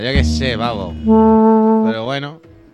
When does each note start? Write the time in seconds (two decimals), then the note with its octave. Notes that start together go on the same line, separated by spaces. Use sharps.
0.15 D#2 A2
1.04 A3